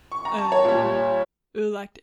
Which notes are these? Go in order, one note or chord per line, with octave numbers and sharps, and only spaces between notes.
C#6
A#5
A5
C#5
A#2 G3